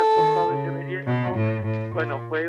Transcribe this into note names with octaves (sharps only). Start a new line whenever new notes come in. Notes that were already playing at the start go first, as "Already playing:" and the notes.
Already playing: A4
D#3
C#3
B2
A2
A2
A#2